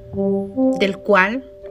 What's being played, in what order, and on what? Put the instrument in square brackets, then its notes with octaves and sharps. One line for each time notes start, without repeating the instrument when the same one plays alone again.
[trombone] G3
C4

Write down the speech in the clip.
del cual